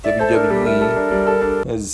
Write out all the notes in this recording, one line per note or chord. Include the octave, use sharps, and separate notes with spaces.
D5 E5
A4 C5
D4 A#4
G3 G4
A#4 E5
A4
D4
G3
A4
D4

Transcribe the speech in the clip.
WWE has